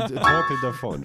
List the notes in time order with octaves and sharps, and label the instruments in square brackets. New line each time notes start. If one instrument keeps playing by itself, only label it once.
[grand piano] C#6 E6 G#6 A6